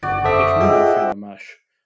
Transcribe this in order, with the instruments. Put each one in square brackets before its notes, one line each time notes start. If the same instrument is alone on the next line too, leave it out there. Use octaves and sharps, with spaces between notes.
[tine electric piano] G1 [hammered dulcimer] F#4 D5
[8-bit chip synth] F#2 A5 D#6 [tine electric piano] A4 C5 E5
[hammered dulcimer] C4 [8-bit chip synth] F4 G#4 D#5